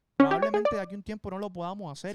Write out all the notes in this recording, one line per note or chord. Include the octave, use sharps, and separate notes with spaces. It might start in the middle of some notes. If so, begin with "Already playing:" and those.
C#4
G4
C#5
G#4
D5